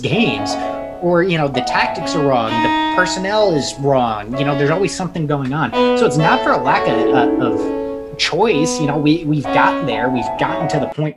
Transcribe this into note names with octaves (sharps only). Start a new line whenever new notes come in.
E5
C#4 D#5 F#5
E5 G#5
D#5 F#5
D#5 F#5
C#5 E5
D#5 F#5
F#5 A5
E5 G#5
C#4
D#4
E5 G#5
E5 G#5
C#4 C#5 E5
B3 D#5 F#5
A4 C#5 E5
F#4 C#5 E5
A4 C#5
E4 G#4
F#4 A4
C#4
D#4
C#4 E4
F#4 A4
G#4 B4
C#4 A4 C#5
B3
C#4 D#5 F#5
F#5 A5
E5 G#5
F#5 A5
E5 G#5
D#4 E5 G#5
C#5 E5
D#5 F#5
E5 G#5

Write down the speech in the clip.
games. Or you know the tactics are wrong the personnel is wrong you know there's always something going on. So it's not for a lack of, uh, of choice you know we we've gotten there we've gotten to the point